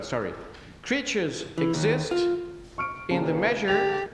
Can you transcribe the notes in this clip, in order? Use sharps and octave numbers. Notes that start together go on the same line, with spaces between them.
E3
D#2
F4
C#6 F6 D7
D#2 A#2 C#3 B4 A5
G#2 D3 G4 A6 A#6 F7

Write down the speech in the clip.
sorry, creatures exist in the measure